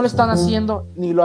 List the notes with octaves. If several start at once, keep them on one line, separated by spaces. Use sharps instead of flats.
A#2
G2
E2
F3
F2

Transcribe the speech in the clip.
lo están haciendo ni lo